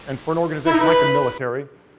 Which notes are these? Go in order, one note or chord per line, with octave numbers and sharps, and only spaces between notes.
E4
D#4
B4